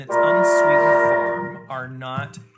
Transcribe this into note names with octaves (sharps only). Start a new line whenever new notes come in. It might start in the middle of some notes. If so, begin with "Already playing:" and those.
G3 A3 F4 A#4